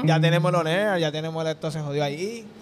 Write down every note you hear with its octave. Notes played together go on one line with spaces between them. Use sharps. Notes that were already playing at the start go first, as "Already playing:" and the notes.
D#3